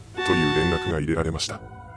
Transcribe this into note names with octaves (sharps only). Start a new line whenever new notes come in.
F#4 A5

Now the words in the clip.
という連絡が入れられました。